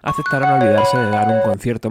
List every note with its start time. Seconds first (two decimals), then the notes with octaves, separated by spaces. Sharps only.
0.08 C#6
0.26 F#6
0.43 F#5
0.61 C#5
0.78 B5
0.96 F#6
1.13 F#5
1.29 C#5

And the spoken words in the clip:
aceptaron olvidarse de dar un concierto